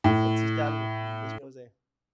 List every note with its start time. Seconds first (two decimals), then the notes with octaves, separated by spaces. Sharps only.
0.04 A2